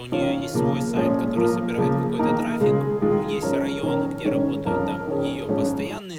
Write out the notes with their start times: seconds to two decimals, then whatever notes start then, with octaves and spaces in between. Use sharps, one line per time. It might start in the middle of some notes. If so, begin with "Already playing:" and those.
0.12 D#3 C#4 F4
0.54 C#3 F3 A#3
0.95 A#2 F3 G#3 C#4 G#4
1.36 F3 A#3 F4 A#4
1.78 C#3 F3 A#3
2.19 D#3 A#3 D#4 A#4
2.60 C#3 G#3 F4 G#4
3.01 D#3 G#3 F4 G#4
3.42 F3 C#4 A#4
3.83 D#3 C#4 A#4
4.25 G#2 D#3 C#4
4.66 F2 F3 C#4 A#4
5.07 D#3 C#4 G#4
5.49 G#2 F3 C#4